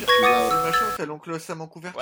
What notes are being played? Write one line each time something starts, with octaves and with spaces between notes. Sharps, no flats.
B4 C#6 G#6 A#6
F#5 D6 D#6 A6 D#7
E6
E6 G#6 A6